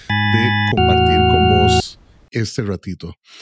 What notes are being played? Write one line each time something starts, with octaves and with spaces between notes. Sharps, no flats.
G#2 G#5 B5 A6
E2 A2 F#4 F#5 F6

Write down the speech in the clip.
de compartir con vos este ratito.